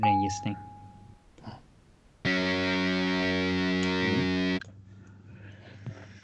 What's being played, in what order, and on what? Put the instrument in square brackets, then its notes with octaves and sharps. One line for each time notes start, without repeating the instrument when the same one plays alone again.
[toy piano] G#5
[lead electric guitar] F#3 C#4